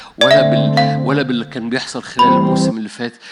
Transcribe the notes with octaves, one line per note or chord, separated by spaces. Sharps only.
D5
D3 A3 C4 E5
F5
E3 G3 C4 B5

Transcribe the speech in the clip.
ولا بال ولا باللي كان بيحصل خلال الموسم اللي فات